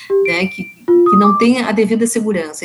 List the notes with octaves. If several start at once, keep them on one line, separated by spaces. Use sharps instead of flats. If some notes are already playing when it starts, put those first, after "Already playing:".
G4
D7
F4
D#6
D6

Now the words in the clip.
né, que, que não tem a devida segurança.